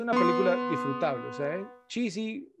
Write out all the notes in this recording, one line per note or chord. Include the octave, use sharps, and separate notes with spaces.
B3 C6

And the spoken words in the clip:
una película disfrutable, o sea, es cheesy,